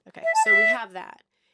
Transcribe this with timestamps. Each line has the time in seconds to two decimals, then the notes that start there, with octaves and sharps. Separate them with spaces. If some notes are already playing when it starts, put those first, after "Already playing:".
0.24 E5
0.34 A5
0.44 E5